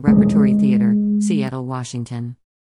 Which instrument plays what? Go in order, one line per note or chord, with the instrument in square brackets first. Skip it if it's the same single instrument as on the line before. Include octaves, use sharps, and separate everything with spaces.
[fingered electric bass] G#3